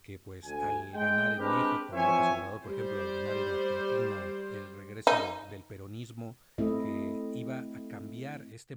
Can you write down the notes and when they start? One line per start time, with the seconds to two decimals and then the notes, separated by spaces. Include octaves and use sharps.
0.45 D2 G#5
0.94 G#3 G5
1.39 G#3 C4 D4 G4 A#4 B4
1.93 E3 F3 C4 C#5 E5 G#5
2.66 G3 C5
5.07 D#4
6.58 A3 C4 E4 D#5